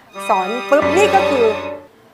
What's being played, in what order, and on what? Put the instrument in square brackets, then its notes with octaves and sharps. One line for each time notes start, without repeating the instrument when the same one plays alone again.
[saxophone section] G3 [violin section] D#6
[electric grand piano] F#2 B6 [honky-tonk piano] D4 [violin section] A4 C#5 D#6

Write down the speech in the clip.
สอนปุ๊บนี่ก็คือ